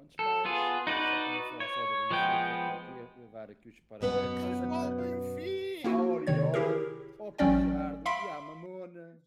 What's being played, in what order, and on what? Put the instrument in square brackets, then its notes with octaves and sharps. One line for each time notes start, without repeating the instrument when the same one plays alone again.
[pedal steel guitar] A4
B3 F4 G#4
D#4 F#4 B4 D5
C#5
F3 G#3 B3 G5
[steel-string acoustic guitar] F#2 B2 B3 B4 F#5
[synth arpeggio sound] A#3 E4 F#4
C3 D#3 C#5 G#6
E4 G4 G#4 A#4
A1 F#3 A3 C#4 D5 G5
E5 F5 B5 C6 B6 D7